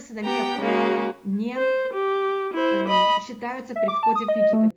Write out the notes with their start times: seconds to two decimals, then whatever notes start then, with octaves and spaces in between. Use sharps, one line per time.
0.23 B3 G4 G5 A#5
0.60 C#3 G#3 A#3 F#4 G#4
1.57 C5
1.93 G4
2.54 E4 C5
2.88 D#5 B5
3.76 E5
3.88 D6
4.03 A5
4.15 D#6
4.28 D#5
4.53 A3